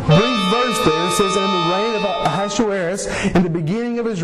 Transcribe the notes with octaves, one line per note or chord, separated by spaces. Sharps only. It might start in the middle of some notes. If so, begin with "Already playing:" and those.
A4 D5 D#5 A5 D6 D#6